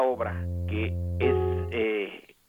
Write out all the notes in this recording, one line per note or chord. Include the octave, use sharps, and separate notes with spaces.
F2
F#4 G#4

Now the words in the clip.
obra, que es eh,